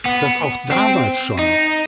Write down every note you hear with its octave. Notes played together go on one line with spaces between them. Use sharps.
B3
C4
D#4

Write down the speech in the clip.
dass auch damals schon